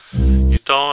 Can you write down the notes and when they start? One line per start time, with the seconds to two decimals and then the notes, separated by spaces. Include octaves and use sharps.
0.13 C2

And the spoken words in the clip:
Então